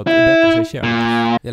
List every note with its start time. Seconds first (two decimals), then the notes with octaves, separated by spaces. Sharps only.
0.07 E4
0.83 A#2